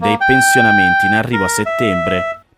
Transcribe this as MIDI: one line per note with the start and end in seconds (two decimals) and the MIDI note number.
0.02 0.15 58
0.21 1.18 79
1.33 1.61 70
1.66 2.31 76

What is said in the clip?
dei pensionamenti in arrivo a settembre,